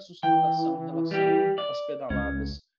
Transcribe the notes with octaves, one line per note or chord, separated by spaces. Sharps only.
E3 G5
G3 G4
D5
C#2 C#4